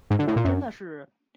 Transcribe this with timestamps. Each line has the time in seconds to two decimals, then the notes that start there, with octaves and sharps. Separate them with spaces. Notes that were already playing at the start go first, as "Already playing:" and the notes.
0.10 G#2
0.19 D3
0.28 A2
0.36 A#2
0.45 F#2